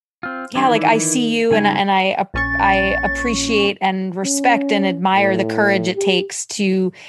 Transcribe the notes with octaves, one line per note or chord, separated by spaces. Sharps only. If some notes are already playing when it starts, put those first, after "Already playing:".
C4 F4
G2 E3 E4 D5
D#3
G#2 C#3 G3 G#5
A#1 C#4 C#6 A6
C#4
A2
G4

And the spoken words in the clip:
yeah, like I see you and, and I I appreciate and respect and admire the courage it takes to